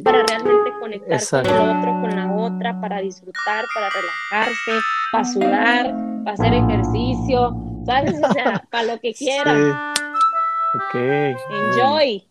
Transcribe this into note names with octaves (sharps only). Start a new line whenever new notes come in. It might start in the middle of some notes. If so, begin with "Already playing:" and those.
A4
G#4
F#3 D4
D6 F6 F#6 A#6
D#6 F6 C7 D7
D6 G6 B6 C7 F#7
F6 G#6 A#6 C#7 E7 F#7
D#6 E6 G6 A6 D#7 F7
B3
C4 D#4 F5
A3
A#1 A2 B3 F4 A4 G#5
D4
E6
E5
G4
G5
C5
C#5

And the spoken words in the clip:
para realmente conectar con el otro, con la otra, para disfrutar, para relajarse, para sudar, para hacer ejercicio, ¿sabes? O sea, para lo que quieran. Sí. Ok. Enjoy,